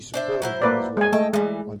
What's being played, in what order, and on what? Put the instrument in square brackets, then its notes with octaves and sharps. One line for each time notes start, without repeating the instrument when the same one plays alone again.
[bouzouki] D4 C5 E5
F#3 E4 C5
[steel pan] A#3 B4 D5
G#3 G#5
[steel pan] A3 [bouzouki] D#5 G5 A5
[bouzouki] E3 G3 [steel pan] G#3